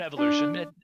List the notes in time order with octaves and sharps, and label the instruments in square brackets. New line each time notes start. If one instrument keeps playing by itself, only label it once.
[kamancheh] D4